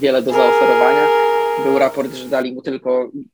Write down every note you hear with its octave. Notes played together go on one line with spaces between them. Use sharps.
G#4 A#4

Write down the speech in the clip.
wiele do zaoferowania. Był raport, że dali mu tylko